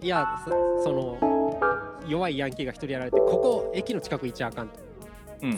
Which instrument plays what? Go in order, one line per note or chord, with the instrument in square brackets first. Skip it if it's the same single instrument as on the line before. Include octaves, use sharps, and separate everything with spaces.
[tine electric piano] A5 C#6 E6 F#6
F4 C5 A5
C#4 D#4 A4 E5 G#5 A5
G#4 B4 G#5 D6 F6 G6
[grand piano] G4 A4 B4 C#5 E5